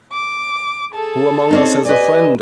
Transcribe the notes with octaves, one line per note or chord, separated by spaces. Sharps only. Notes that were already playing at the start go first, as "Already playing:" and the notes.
D6
G#4 A4 A5
C4 C#4 D#4
G4 B4 D5 D#5 G#5